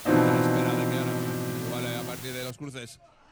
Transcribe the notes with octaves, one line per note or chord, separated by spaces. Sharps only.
B2 E3 F3 C4 D4 D#4